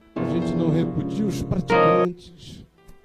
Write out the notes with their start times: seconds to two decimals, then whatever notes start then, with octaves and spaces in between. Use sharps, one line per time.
0.16 A#1 E2 G2 C3
0.96 C#2
1.70 G#1 F3 A#3 D4 F4 A#4 C#5 D#5